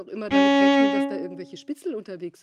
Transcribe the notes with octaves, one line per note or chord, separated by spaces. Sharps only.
C#4